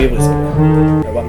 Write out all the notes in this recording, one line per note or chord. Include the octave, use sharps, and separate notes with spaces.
D3
D#3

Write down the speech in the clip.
и вызвали? Вам